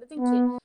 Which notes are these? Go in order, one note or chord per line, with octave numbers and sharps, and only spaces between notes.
B3